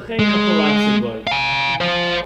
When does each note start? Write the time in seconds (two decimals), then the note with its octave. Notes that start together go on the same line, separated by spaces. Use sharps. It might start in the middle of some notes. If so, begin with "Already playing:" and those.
0.19 G#3
1.27 F5 G#5
1.81 C5 F5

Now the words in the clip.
Lechein Yochel Lachzer Boy.